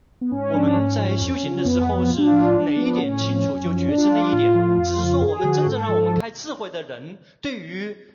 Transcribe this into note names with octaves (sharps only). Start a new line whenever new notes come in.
B3
G#2 C#4
F3 D4
D4
G#2 C#4
F3
F2
C#3 F3
F2 B3
F3
A2 F4
D4
F4
F3
G#2 D4
F3 B3
A2 C#4
F3
F#2
F3
A2 D4
F4
F3 D4
A2 F4
F3
F2
C#3 F3
F#2 G#4
F#4
D3 F3 G#4
G#2 A4
F3